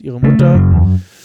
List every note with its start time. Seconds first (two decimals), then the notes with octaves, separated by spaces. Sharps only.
0.23 C#3 A3
0.39 C#3
0.55 F#2
0.71 E2